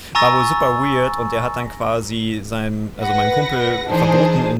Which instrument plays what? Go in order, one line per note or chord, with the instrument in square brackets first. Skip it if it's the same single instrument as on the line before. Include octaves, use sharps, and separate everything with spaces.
[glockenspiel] G#5 A#5 C#6 E6 A6 A#6
[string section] B4 F#5 A#6
E3 D4 D#4 G#4 C5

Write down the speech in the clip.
war wohl super weird und der hat dann quasi seinem, also meinem Kumpel verboten, in